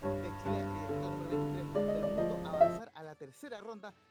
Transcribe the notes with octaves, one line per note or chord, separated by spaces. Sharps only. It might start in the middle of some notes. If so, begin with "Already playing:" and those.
G2 C#5
G2
D3
D3
G#3 D5
D#5
D5
F3 D#5
D#5
F3 E5